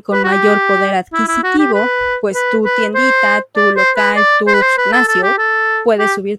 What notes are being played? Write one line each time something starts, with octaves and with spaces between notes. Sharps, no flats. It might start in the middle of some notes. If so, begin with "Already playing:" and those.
B4
F#4
G4
E4
E4
F#4
G4
B4
B4
B4
C5
D5
C5
B4
D5
C5
B4
C5
B4
A4
A4
G4
A4
G4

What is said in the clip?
con mayor poder adquisitivo, pues tu tiendita, tu local, tu gimnasio, puedes subir